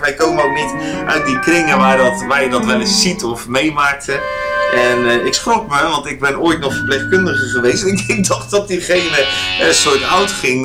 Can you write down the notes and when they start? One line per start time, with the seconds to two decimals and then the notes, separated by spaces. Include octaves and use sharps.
0.19 F4
0.39 A#5
0.61 C#4
0.75 D#3
0.93 F#3
1.07 D5
1.36 G5
1.71 G3
1.84 A#5
2.22 B3
2.60 A3
2.78 G3
4.12 C5 D5
6.49 F1 E2
6.69 G#2 A#3 D4 F#6
7.72 A#2
7.94 E7
8.96 C#4 F#4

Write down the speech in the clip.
Wij komen ook niet uit die kringen waar, dat, waar je dat wel eens ziet of meemaakte. En uh, ik schrok me, want ik ben ooit nog verpleegkundige geweest. En ik, dacht dat diegene een uh, soort oud ging.